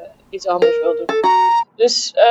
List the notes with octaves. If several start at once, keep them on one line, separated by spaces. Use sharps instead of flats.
A#4
A4
F#4 A#5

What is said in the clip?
iets anders wil doen. Dus